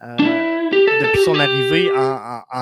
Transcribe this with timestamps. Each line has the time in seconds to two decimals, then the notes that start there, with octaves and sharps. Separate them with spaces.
0.19 D4
0.25 E4
0.73 G4
0.87 A4
1.04 A4
1.14 G4
1.23 F#4
1.34 G4